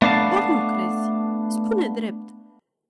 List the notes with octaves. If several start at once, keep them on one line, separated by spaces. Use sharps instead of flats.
A3 B3 D4 F5 A5